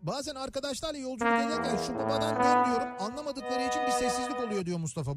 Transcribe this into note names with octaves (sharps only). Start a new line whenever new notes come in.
A#3
E2
A2
B3
B3 D#5